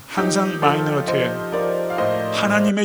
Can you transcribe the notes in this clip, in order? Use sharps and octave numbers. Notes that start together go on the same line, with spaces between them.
F3 D#4 G4
F3 F4 A4
F3 C5 D#5
F3 A#4 D5
F5
A2 C5 D#5
A2